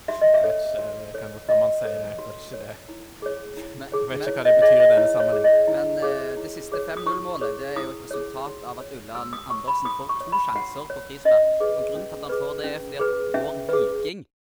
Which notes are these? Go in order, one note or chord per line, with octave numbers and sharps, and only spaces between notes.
F#4 E5
D#5
E5
A4 C#5
F#4
A4 C#5
F#4 D#5
A4 C#5
F#4
A4 C#5
E4
G#4 C#5
E4
G#4 C#5
E4 C#5
D#5
G#4 C#5 D#5
D#5
E4 C#5
C#5
G#4 C#5
D#5
E4
G#4 C#5
E4
G#4 C#5
D#6
E4 C#6
G#4 C#5
E4 D#6
G#4 C#5
F#4
C#5
F#4 E6
D#6
C#5 C#6
B5
F#4 D#6
C#6
C#5
B5
F#4 F#5
C#5
C#4 D#5
G#4 B4
C#4
G#4 B4
C#4
G#4 B4
C#4 E5
G#4 B4